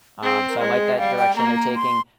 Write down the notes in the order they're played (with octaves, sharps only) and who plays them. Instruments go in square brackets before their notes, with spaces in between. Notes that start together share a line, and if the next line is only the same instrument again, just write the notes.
[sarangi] C4 [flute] G#4
[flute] A#4
[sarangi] G#3
[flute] G#4
[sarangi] G3 [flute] F5
[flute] G5
[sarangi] A#3 [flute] A#5
[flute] A#5
C6